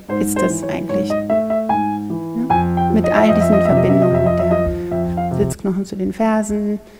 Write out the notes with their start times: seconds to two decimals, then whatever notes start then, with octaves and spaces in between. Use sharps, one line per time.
0.08 G#2 C5
0.36 C5
0.50 E3
0.62 C#5
0.89 G#2 C#5
1.10 D#5
1.30 A3 E5
1.50 E5
1.69 G#2 G#5
2.10 E3
2.50 F2 G#5
2.77 G5
2.90 F3
3.04 D#5
3.16 E5
3.28 F2 D#5
3.41 E5
3.52 D#5
3.65 C3 E5
3.77 D#5
3.89 E5
4.02 D#5
4.11 F2 E5
4.26 D#5
4.39 E5
4.51 F3 D#5
4.91 F2 E5
5.17 F5
5.31 C3